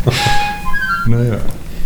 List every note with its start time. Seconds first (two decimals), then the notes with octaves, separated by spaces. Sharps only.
0.18 G#5
0.65 C6
0.73 G#6
0.80 G6
0.88 F6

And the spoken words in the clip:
No joo.